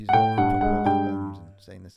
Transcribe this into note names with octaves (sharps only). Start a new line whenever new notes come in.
F#5
A2 G5
G2 F#5
G#3 F#5
G2 G5